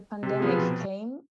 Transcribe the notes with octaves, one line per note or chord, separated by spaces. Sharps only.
C3
F3 B3 F4 G#4
B2